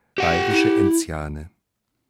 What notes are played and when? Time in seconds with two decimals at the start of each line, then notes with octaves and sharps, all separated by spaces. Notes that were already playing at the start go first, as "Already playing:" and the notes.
0.18 G4 F#5 G5
0.51 E4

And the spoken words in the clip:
bayerische Enziane.